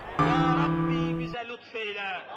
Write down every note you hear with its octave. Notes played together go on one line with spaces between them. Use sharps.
D2 D#3 E3 D6